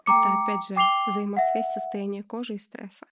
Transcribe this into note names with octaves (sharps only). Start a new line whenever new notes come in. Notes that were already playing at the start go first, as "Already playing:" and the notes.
G5 A#5 D6 C#7
G5 D6 C7 F7 G7
E5 F#5